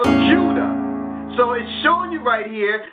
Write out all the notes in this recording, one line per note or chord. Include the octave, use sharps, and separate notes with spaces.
E2 A2 C#4 F5